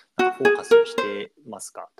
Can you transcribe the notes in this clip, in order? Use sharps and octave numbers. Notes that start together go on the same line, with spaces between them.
F#4
G#4
A#4
C5